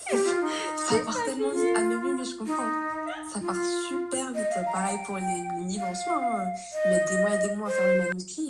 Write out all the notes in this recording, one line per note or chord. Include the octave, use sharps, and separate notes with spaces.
G4
F4
D#4
F4
D#4
F4
D#5
F5
A#5
F5
G5
F5
D#5
C5